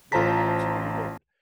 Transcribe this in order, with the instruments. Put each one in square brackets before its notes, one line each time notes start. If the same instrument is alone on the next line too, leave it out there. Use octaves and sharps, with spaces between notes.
[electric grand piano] A1 F4 C5 A5 A#5 B6